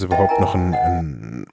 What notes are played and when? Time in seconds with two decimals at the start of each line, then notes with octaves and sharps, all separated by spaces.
0.11 E4 B4 D#5 E5 G5 A5
0.29 E4 A#4 G#5 A#5
0.72 D#5 F#5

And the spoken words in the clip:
überhaupt noch ein, ein,